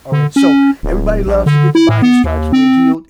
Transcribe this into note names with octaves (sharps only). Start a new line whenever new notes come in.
D3
C#4
D1
A#1
D3
E4
A2
B3
D#2
C4